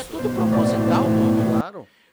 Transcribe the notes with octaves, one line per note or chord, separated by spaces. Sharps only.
B1 C5
A2 E3
B1 D5
A2 E3 C5
B1 C5
A2 E3
B1
A2 E3